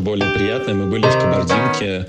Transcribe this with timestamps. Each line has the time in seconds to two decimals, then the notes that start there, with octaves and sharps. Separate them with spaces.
0.21 G4
1.03 C3 D#3 A#5
1.49 D#3 B3 C#4